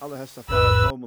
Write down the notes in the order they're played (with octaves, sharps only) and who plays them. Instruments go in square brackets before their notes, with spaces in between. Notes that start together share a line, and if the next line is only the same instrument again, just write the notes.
[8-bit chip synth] A1 E2 G#2 [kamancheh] B4 E6